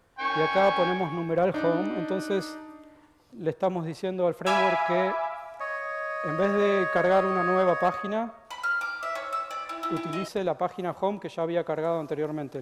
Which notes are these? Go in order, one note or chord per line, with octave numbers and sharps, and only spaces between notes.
G5 G#5 C#6
D4 D#4
E5 F5 G#5 B5 D6
C#5 D#5
B5
F6
D6
E5
C#5
E6
D5
E4
E4
E4
D#5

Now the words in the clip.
y acá ponemos numeral home, entonces le estamos diciendo al framework que en vez de cargar una nueva página, utilice la página home que ya había cargado anteriormente.